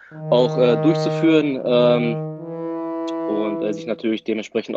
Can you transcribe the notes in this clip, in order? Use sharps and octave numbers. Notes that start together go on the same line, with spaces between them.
D#3
D#3
E3